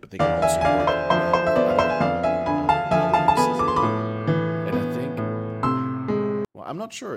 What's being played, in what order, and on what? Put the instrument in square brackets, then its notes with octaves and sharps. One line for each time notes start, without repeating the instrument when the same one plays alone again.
[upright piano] E2 D5 F5
E5 G#5
G#5
D3 D5 F5
D5
C5 E5
F3 C5 E5
C5
E5
B3 D5
F5
C5 E5
G#5
F2 D5 F5
E5 G#5
D3 G#5 B5
F5 A5
F3 E5 G#5
F5 A5
A5
B3 G#5 B5
D6
C6
B5 D6
A2
E3
B3
A2
C3 C6 E6
G#3